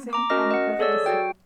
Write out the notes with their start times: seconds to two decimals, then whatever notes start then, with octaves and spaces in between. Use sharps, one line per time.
0.13 A#5 D6
0.30 C#4 F#4 A#4 D#5 F6 A#6
0.51 D#5 F#5
0.79 G#4 A4 C#5 D5 E6
1.06 F#4 G5